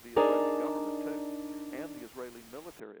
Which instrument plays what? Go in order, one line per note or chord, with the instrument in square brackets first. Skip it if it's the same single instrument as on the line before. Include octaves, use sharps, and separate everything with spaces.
[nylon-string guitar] D4 D#4 G#4 A#4 D5